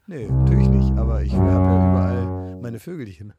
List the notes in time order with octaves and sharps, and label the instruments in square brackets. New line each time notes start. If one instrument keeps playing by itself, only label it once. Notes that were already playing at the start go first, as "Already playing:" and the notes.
[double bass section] C2
F#2